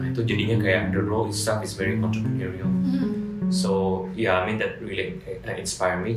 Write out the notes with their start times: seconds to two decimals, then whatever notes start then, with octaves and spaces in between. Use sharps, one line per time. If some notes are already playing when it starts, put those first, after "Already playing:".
Already playing: C3
0.31 G#2
0.43 A2
0.55 G#2
0.70 G#2
0.83 F#2
0.95 G#2
1.81 G#2
1.86 A2
2.25 C3
2.64 F#3
3.02 G#3
3.42 F#3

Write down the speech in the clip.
Nah itu jadinya kayak the role itself is very entrepreneurial. So yeah, I mean that really uh, inspired me.